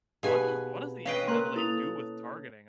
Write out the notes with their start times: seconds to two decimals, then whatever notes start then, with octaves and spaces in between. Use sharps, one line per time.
0.23 B2 D#4 G4 G#4 B4 F5 G#5
1.06 C#4 B4 D#5 F5 G5 C7 D7
1.27 A#3 A#4 A#5 C6 F#6
1.56 E4 A4 D#6 F7